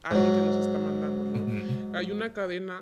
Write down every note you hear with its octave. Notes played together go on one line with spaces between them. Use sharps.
G#2 F#3